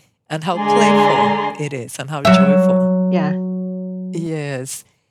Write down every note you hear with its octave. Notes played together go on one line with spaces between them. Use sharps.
D3 G#3 D5 G#5 A#5 C6
F#3 E5